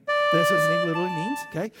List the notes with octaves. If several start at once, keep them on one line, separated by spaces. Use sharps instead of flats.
D5
A5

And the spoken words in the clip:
But that's what his name literally means, okay?